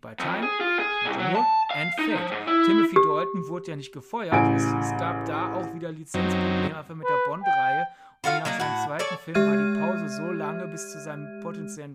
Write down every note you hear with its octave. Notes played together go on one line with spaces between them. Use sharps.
F2
G#4
F4
G#4
C2
F#3
A5
F5
D#4
F3
G#2
E4
G4
A1 C#3 G#5 D7
F#2 F#3 C4 D#4
B4
G5
F4 F#4 A4 F5
F#3 A#3 D#4 D5
A2 F#4
A4 C#5 D5 G#5
G#3 G4 E5 F6 G#6 D#7